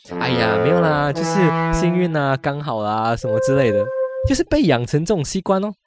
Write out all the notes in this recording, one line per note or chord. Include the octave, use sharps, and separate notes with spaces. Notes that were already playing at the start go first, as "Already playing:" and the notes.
F2
E3
C5